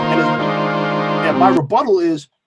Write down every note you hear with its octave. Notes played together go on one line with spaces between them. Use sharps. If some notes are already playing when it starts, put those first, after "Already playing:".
Already playing: D#3 A#3 F4 C5
D#3 G#3 D4 F4 C5
C3 G3 C4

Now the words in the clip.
And is and my rebuttal is,